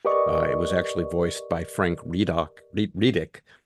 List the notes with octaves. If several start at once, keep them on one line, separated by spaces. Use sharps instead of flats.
G4 A#4 B4 D5 D#5 C#6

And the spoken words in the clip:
Uh, it was actually voiced by Frank Redock, Readick.